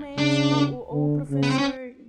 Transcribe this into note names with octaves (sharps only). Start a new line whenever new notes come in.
C#3 D4
D3
C#3
B3
C4
C#4